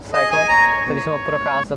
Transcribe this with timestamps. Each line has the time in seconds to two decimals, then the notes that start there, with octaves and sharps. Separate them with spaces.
0.13 G#4 D#5
0.31 G#5
0.48 C#5 A#5
0.85 C#5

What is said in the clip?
Cycle, když jsem ho procházel,